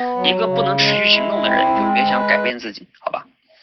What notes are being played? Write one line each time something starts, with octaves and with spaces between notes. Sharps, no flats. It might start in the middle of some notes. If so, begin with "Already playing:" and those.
Already playing: B3
F#3
C#3
G#3
E4
C4
G#3
B4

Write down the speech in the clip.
一个不能持续行动的人，就别想改变自己，好吧？